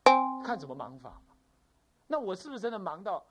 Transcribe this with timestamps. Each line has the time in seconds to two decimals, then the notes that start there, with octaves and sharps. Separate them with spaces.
0.06 C4 G#5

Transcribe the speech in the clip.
看怎么忙法嘛。”那我是不是真的忙到？